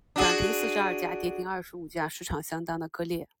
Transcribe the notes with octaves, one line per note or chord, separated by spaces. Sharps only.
D4 F#4 G#4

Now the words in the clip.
涨停四十二家，跌停二十五家，市场相当的割裂。